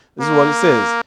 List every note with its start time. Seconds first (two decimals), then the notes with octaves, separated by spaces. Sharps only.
0.21 A#3